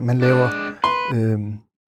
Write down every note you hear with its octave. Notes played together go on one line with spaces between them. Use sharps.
G#3 D4
B4 C6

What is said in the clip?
man laver øhm,